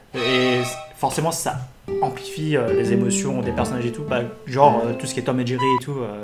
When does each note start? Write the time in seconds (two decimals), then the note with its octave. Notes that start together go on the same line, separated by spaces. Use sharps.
0.14 D#5 E5 G5 C#6 D#6 E6
1.88 G4
2.68 G4
2.84 G3
3.43 D#2
3.57 A3
4.08 A3
4.62 A#2 A3 G#4
4.84 C4
5.59 B5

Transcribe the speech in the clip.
Et forcément, ça amplifie euh, les émotions des personnages et tout. Bah, genre, euh, tout ce qui est Tom et Jerry et tout,